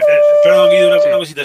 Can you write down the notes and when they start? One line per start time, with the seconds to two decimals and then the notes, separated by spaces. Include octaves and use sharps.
0.01 D#5
0.05 D5